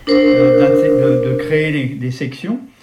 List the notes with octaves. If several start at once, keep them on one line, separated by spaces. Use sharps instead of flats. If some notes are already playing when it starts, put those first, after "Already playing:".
D4 A#4 C5